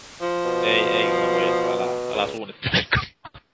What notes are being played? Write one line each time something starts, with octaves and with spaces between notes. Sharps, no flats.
F3
B2
C#2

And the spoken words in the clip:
Ei, ei kyllä voi, että älä, älä suunnittele.